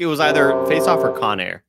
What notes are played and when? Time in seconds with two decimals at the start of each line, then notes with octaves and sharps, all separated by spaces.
0.17 F#2 C3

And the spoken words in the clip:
it was either Face Off or Con Air.